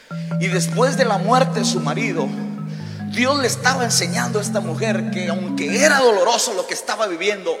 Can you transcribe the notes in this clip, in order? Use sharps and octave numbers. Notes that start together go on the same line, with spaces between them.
E3
E3
E3
E3
G3
E3
E3
A#3
D#3
C#4
G#3
G#3
D#3
G#2
G#3
G#2
C3
F3
C3
F3
C3
A3
C3
A3
G3
G3
C#4
G3